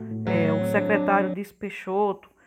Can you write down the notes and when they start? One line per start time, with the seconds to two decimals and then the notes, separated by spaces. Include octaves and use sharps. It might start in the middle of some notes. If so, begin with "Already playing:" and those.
Already playing: A2 A3 F#4
0.11 A2
0.27 A2 F#3
0.44 A3
0.61 C4
0.77 D4
0.95 D4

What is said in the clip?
é, o secretário Dias Peixoto,